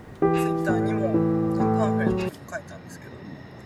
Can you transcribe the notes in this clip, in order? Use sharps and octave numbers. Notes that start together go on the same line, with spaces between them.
E3 G4
A2
E3
A2
F#3